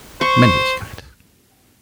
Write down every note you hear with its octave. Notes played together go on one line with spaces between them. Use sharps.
C5 C#6